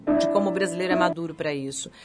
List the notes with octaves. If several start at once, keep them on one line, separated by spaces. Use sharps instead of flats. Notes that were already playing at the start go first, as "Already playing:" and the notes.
D4 E4
D4 E4